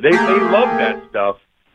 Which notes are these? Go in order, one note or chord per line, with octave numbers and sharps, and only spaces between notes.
A3 A#3 G4 G#4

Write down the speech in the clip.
They they love that stuff.